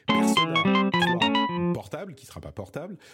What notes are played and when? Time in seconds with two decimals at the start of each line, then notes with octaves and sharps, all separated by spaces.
0.09 F#3 A3 C#4 C6
0.37 E3 C6
0.56 C#6
0.65 G3 C4
0.75 C6
0.94 F3 B5
1.02 G#5
1.07 A5
1.21 A3 C#4 A#5
1.35 B5
1.49 F3